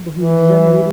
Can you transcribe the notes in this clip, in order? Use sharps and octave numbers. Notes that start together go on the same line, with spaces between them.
E3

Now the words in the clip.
do Rio de Janeiro,